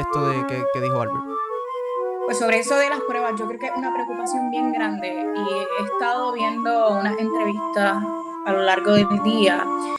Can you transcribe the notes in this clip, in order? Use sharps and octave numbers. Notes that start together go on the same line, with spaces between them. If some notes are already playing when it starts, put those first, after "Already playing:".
Already playing: F4
A4 D6
C#4 C#6
C#5 C#6
C#5 D6
C#4 C#6
A4 D6
B4 C#6
C6
B4
C6
F#4
B4 C6
B4 C6
B4 C#6
A4
A4
F4
F4 B5
B5
F4 A#5
A5
F4 G#5
F#5
D#4 G5
D#4
D#4
F#5
D#4 F5
F5
G#4
B5
C#5
C#6
C#6
B4 D6
C#6
G4
B5
D4 C6
B5
D4 C6
C#6
D4
D6
G4
C#6
A4 C6
E4
E4
E4
E4
E4
F4 D6
F4 D6
F4
D4 C#6
F4
D4